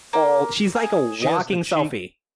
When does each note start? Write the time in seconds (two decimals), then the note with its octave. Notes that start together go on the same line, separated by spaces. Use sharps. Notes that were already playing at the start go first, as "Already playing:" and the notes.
0.13 A#3
0.76 G#4
1.22 D#5